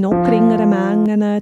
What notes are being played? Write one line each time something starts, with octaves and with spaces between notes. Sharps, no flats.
F3